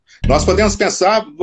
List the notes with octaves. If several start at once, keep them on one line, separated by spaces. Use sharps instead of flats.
D#1